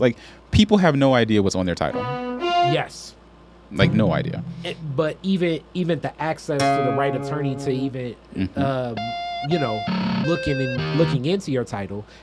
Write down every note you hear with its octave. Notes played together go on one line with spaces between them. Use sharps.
B3
F4
C3 E3 F3
C#3
F5
F5
F#3 A3
C5
D#3 G4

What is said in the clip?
Like people have no idea what's on their title. Yes, Like no idea. it, but even even the access to the right attorney to even Mhm. um, you know looking and looking into your title,